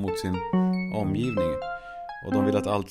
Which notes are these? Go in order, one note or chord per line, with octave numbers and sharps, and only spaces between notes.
A4
A#4
F#3
C#7
D#2
E6
C5
F5
G#5
C4